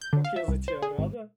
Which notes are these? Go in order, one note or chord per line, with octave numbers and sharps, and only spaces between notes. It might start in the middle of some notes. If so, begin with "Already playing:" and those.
G6
D3
F5
E5
C2
C5
G#4
G#1